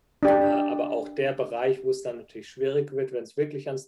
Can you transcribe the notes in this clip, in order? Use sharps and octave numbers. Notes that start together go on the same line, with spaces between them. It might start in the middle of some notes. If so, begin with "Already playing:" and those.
D4 G4